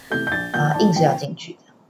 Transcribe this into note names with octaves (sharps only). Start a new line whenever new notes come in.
C3 E3 A3 G6
G6
A#1 A6
A#2 F3 A#3 G6
A#1 A5
A#2 F3 A#3 G5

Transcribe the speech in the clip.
啊硬是要进去